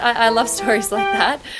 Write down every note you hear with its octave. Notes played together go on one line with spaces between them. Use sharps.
A2 E3 A3 A#4 A#5
G4 G5
G4 G5